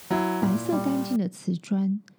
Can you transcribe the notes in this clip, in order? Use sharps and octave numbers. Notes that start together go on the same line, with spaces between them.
F#3 E4
A#2
G3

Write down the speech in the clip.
白色干净的瓷砖